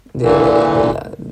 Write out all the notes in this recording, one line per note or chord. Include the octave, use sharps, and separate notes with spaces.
A#2 D3 E3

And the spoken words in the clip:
de, de, la,